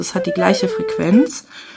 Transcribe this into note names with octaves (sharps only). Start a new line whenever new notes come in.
C5
D5
E5
C5
B4
A4
B4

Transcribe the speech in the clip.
es hat die gleiche Frequenz.